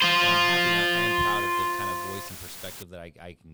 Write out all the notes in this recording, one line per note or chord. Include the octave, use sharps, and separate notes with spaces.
F4 C5